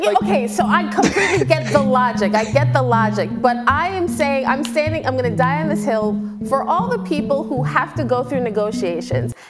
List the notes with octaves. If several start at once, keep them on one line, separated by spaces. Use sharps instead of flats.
G#3
G#3
C#4
C3
G#3
G#3
B2
G#3
A#3
F#2
A#3
A#3
G#2
E3
G#3
G#3
A3
F#3
A3
D3
A#2
F#3
B3
A#2